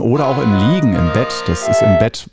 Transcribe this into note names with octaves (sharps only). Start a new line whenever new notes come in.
F#3 F4 B4
D#4 D#5
F3 A#3 F4
G4 A4 E5